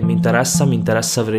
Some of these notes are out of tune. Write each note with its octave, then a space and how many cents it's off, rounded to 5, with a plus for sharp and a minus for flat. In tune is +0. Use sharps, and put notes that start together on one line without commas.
F3 -25
F3 -35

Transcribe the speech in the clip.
mi interessa, mi interessa avere